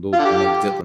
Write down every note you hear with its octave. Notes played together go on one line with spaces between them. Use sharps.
F4
D3
G4